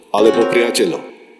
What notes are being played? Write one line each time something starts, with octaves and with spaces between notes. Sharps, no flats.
C#4
F#4
C4
A#4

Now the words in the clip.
alebo priateľov.